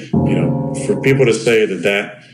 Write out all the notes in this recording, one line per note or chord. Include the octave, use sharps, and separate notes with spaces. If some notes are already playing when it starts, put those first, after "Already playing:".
D#2 C#3 G#3 C4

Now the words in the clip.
you know for people to say that that